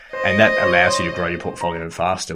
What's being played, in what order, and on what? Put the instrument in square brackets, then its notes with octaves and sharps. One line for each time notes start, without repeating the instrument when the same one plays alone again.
[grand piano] C5 [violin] D#5
[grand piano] C5
C5
C#5
C6
A#5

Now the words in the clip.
And that allows you to grow your portfolio faster.